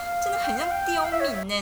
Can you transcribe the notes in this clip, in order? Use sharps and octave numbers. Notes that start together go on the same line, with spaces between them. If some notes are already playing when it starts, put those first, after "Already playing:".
Already playing: F5
G5
F5
G5
F5
E5
C#5
E5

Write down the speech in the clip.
真的很像刁民呢。